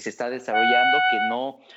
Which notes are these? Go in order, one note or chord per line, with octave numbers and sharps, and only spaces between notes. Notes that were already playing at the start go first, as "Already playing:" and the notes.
F#5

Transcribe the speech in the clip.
se está desarrollando que no,